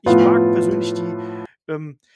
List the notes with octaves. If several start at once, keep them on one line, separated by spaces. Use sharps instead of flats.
A2 F3 B3 F4